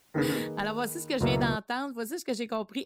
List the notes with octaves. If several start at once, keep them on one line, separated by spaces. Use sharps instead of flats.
D#3 A#3 D#4 G#4 B4
C#2 B2 F#3 A#3 E4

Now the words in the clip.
Mm-hmm. Alors voici ce que je viens d'entendre, voici ce que j'ai compris.